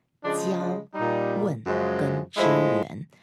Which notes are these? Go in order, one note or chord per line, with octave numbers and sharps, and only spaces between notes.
C#3 F3 G#3 D4
D4
A#2 G3 D#4
F#2 C#3 F3 G#3
A2 F3 G#3 E4